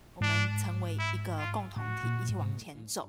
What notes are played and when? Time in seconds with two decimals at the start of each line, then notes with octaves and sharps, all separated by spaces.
0.21 G#2 D4
0.99 E4
1.38 F4
1.76 A2 F#4
2.03 A#2
2.29 G#2